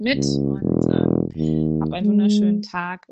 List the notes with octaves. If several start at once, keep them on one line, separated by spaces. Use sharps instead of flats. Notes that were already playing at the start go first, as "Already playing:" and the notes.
C#2
E1
D#2
G#3